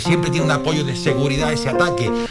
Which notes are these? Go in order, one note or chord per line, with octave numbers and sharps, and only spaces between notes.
F3
C4 G4 C#5
F3
C4 G4 C#5
A#3
F4 C5
A#3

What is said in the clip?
siempre tiene un apoyo de seguridad ese ataque,